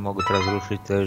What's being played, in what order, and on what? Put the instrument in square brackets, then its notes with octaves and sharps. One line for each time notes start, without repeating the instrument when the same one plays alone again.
[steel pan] E6
B5
D#6
C6
F#5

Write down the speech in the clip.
могут разрушить твою